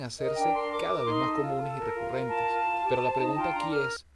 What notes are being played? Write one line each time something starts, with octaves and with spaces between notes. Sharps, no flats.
A#4 D#5
D4 G5
A#4 C6
A#4 D6
A#4 D6
D#4 C6
A4
F4
A4
A#4
F4
A#4
F4 A5
F4
F4
G4
C5
D#4
F4 G5
D4 A#5
A#4 F6